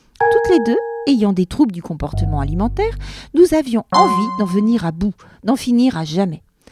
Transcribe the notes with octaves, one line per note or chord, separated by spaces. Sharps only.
A#4 G5 G#5 A#5 G#6
G1
F#3 C6